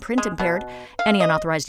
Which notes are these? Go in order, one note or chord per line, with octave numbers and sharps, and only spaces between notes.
G#3
B2
F5
D#5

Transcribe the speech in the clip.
print impaired. Any unauthorized